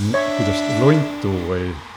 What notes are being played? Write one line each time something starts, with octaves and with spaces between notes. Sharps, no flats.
D4 C#5 E5